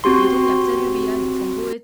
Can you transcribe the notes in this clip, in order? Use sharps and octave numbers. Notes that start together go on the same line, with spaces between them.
C4 F#4 G4 C6